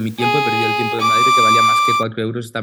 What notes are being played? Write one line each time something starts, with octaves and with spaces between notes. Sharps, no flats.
G#4
D6